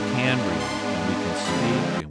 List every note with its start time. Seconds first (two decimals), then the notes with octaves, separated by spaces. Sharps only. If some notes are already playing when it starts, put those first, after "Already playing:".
Already playing: G#2 G#3 B3 D4
0.60 C6
1.45 F2 D3 F3 G#3 C4 B5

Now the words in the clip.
can breathe, and we can speak, and